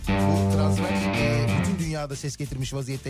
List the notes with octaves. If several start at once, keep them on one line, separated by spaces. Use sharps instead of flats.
G2
G2
G2
G2
A#2
G2
F2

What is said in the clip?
bu transfer e, bütün dünyada ses getirmiş vaziyette.